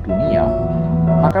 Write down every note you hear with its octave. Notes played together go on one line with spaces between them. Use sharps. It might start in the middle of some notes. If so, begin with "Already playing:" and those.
F#3 E5
A#2
F#3
E2
E2
E2
F#3 E5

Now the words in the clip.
dunia, maka